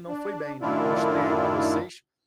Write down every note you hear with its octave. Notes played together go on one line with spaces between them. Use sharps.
D4
F#2 A2 D#3 D4 E4 F4